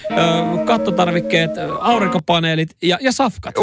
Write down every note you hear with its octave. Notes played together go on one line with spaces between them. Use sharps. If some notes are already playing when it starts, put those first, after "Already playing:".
D#5
A3 D#4 A#4 F5
F5
D#5
D#5
C#5
C5
C5
C#5
D#5
F5
C#6
D#6
A#3 C#4 F#4 C5 C#6
D#6